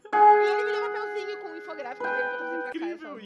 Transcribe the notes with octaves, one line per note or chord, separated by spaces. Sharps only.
G#4 F#5
B4 G5